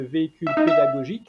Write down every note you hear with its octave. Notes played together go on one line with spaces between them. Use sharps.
E5
D#4
E5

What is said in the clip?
véhicules pédagogiques,